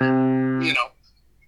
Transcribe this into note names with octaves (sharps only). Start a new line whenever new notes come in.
C3